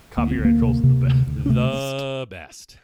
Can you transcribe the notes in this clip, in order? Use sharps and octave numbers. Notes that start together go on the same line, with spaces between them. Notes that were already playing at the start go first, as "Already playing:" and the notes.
D2 A#3
C4
D2
A#3
C3
C3
D2
D2
C3 A3